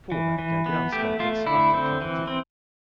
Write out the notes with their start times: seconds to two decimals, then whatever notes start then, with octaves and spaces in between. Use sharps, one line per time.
0.12 E3
0.39 E3
0.66 B3
0.93 A3 G4
1.19 A3 F4
1.46 D3 E4
1.74 C4
2.01 E3
2.27 C4